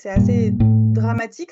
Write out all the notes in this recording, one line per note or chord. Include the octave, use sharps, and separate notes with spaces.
G2 A#2
A2